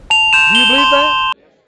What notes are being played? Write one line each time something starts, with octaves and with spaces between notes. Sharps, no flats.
A5 F7
C6 G6 E7
A5 G7
C6 G6